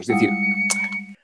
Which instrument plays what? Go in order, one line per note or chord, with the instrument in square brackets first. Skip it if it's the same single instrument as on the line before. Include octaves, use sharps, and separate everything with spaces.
[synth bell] G3 G#3 [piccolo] C#7